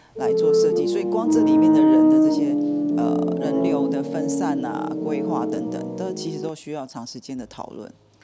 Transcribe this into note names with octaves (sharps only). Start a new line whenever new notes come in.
C3 F3 G#3 A4
A#2 G3 A#3 F4
A2 E3 A3 D#4
D#3 F#3 A#3
C#3 E3 G#3 D4
C3 F3 A3
C3 E3 A3 C#4
D3 F#3 A#3 C#4
D3 F#3 A#3 D#4
C#3 F#3 A3
B2 F#3 A#3
D#3 G#3 F#4